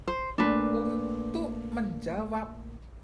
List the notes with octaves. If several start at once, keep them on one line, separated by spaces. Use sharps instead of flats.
C5
A#2 A3 D4 B4